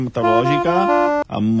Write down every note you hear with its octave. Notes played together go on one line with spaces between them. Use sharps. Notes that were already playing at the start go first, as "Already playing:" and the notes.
F4
F4
F4
D4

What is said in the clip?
meteorològica, amb